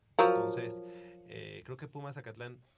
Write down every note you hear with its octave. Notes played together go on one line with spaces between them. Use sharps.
F3 F#3 A#4